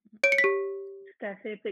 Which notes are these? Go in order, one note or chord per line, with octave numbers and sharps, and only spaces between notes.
C#5 D7
C#7
B6
G4